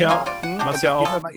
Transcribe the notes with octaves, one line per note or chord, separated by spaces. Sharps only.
C#3 A#3 F4 F5
G3 F4 D5
F#5
D4 F#4 G4
A3 G5
E3 F3 F4 A4